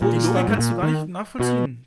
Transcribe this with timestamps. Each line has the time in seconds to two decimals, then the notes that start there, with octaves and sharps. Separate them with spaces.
0.02 A#2
0.48 G#2
0.59 A#2
0.82 D#3
1.40 B2